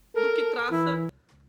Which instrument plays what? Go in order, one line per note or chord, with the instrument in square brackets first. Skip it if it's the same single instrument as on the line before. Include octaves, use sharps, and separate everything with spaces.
[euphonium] A4 [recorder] A#4
[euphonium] E3 [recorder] E4